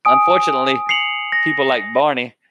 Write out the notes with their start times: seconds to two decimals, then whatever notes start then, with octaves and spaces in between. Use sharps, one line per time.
0.05 G#5 D#6 D7
0.89 C7 C#7 F7 F#7
1.32 A#6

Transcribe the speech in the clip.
Unfortunately, people like Barney,